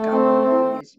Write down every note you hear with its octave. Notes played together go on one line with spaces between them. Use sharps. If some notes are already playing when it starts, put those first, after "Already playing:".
Already playing: A3
C4
C4